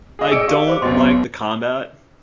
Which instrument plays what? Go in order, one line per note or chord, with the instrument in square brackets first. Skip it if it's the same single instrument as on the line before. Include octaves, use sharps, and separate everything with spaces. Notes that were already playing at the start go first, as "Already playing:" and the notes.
[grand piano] G#4 D#5
[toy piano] G#4 D5 [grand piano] E6 C#7 D7
[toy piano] G4 F5 A5
C5 B5 D6
[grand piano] B1 B2 [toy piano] D#5 C6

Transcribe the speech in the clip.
I don't like the combat